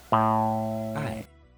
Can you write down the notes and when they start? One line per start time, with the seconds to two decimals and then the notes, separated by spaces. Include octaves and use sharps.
0.12 A2